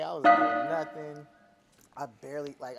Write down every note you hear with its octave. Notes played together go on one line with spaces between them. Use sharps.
D#4 D5 F5 D#6 F#6 B6